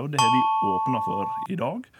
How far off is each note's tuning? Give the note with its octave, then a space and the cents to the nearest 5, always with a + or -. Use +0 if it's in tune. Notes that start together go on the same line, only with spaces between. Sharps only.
A5 +0 C#6 +0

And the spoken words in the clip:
og Det har vi åpna for i dag.